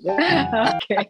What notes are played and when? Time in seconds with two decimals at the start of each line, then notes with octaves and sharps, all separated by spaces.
0.08 G5 A5
0.26 F2 C#3 E3 G3 F#5 G#5
0.64 E3 F5 G5